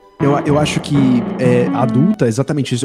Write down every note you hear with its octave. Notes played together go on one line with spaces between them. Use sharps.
G#2 E3
B1 F2
B1 F#3 G#3
E3 F#3
C#4
A3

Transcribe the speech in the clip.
Eu, eu acho que é adulta, exatamente isso.